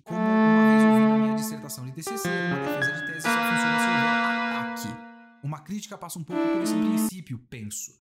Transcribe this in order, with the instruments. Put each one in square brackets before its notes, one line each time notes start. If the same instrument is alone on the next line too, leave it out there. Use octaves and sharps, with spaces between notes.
[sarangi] A3
[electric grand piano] G4
F3
C#3
D4
G#6
[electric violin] A#3 B4
[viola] D4 E4
A3 D#4